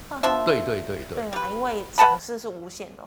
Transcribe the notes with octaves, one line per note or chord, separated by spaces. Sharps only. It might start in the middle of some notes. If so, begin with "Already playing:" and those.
F3 D4 C5 E5
G3 B4
B4 F#5 A5 B5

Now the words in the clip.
呵呵对对对对。对啊，因为涨势是无限的。